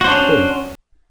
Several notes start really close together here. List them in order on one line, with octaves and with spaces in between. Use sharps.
F#4 C5 D4 C#4